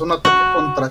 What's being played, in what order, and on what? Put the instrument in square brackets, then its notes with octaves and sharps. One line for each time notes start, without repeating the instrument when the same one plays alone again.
[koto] F#4